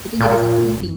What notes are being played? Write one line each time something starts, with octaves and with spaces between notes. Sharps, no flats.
A#2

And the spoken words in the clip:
itu jadi sangat penting.